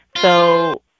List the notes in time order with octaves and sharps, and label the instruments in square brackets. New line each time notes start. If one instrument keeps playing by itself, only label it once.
[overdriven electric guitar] F4 [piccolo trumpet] C5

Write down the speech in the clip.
So